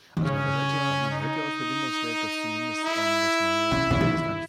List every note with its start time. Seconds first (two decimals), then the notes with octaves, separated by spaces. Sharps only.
0.17 D#3
0.25 C#3 C#4
1.11 D#4
2.84 E4
3.71 C#3
3.91 C#3
4.01 D#3